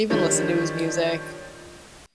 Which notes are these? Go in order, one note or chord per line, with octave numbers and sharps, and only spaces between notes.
D#3 F3 G3 D4 C#5